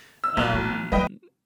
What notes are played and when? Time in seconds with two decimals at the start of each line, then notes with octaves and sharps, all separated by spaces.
0.24 E6
0.37 B1 A#2 F#6
0.54 E3
0.92 F3 F#3 B4 D#5 G5